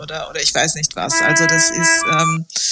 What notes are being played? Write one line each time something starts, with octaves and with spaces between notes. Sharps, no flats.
E4
E4
D6